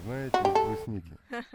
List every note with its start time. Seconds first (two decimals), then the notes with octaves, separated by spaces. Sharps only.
0.34 F#4
0.45 G4
0.55 A4